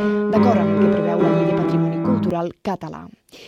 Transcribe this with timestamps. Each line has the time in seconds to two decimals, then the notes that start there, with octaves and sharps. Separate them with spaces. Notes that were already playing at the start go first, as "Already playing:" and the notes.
Already playing: G#3
0.35 G#2 G3
0.78 G3 G#3
1.20 E3 G3
1.62 E3 G3
2.04 G#2